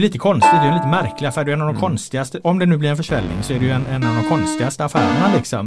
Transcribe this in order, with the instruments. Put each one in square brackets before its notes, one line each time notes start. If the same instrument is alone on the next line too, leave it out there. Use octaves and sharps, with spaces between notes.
[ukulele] D4 E4 B4 A5
[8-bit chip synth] G1
D#4
A#3 B3 D4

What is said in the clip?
lite konstigt, det är en lite märklig affär. Det är en av de mm. konstigaste, om det nu blir en försäljning så är det ju en, en av de konstigaste affärerna liksom.